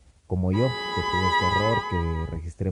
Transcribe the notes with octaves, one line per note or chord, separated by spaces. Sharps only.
G#4 B5